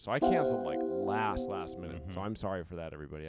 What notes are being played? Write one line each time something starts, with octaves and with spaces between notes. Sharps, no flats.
B3 E4 G4 C5 F5 F#5